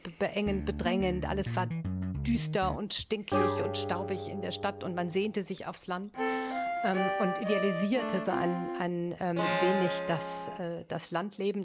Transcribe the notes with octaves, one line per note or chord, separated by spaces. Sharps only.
D2
A#3
D2
A#2
E3
F#2
F#2
C#2
D#3
D2
G2 D4 G4 G#4 C#5 D6
C4 A4
F5
G4 D5
D5 D#5
A3 D4
C4 F4
F3 G#3 C#4